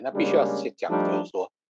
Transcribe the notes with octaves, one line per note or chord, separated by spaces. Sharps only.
C#3 G3 G#3 A#3 C#4 D4
F3 G3 A3 D4 D#4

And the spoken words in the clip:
那必须要先讲的就是说，